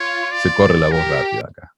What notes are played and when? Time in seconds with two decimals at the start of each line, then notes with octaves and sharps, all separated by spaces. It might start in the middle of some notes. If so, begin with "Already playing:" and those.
Already playing: F4 C#5
0.32 D5
0.92 G4 A#4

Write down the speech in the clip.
se corre la voz rápida acá.